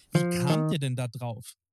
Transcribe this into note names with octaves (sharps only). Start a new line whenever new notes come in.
F3
D#3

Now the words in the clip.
Wie kamt ihr denn da drauf?